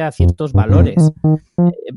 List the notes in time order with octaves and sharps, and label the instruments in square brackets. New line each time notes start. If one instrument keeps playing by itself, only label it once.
[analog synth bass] F2
G2
G2
F2
F3
D#3
D#3
F3